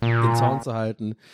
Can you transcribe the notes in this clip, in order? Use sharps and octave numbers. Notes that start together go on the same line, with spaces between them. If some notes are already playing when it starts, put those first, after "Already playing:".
A#2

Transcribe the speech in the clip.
in Zaun zu halten,